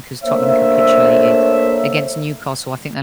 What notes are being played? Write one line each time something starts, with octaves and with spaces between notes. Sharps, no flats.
A3 A#3 D4 C5 C#5 E5